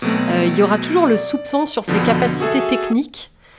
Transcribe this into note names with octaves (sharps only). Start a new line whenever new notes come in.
B2 F#3 A3 C4
D5
F2 B2 D3 F3
F#4 G#4 A4 E5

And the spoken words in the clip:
Euh, il y aura toujours le soupçon sur ses capacités techniques.